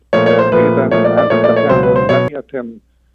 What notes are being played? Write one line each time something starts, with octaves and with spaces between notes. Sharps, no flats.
A#2 F3 A3 C#5
C#5
C5
A#2 F3 A3 B4
A#2 F3 A3 C#5
D5
D5
A#2 F3 A3 C#5
D5
C#5
C#2 B2 F#3 C5
B4
C5
B2 F#3 C#5